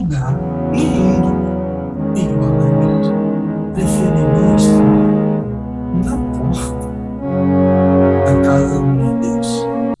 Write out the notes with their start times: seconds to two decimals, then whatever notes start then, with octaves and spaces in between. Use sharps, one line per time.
0.20 E2 C#3 F#3 B3
1.96 E2 D#3 G#3 C#4
3.71 D#2 D#3 G#3
5.47 C#2 B2 G#3 B3
7.22 F#2 C#3 F#3 C#4
8.98 B2 A#3 C#4